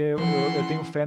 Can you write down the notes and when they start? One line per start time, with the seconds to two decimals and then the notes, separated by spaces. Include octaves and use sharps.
0.18 E3 F3 C#4 F#5 C6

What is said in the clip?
eu, eu tenho fé